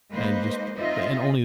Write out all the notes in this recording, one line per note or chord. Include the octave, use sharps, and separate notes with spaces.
G#3 A#3 D#4 B4 C5
C4 D#4 F4 D#5 E5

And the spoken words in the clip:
and just and only